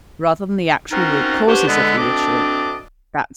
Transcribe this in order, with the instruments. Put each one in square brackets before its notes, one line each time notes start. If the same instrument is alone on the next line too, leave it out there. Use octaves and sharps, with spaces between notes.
[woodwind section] C4 C#4 D#4 F4 F#4 A#4
B3 D4 G4 C5 C#5
D3 G#3 B3
D2 C4 D4 D#5 A5 D6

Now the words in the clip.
rather than the actual root causes of the issue. That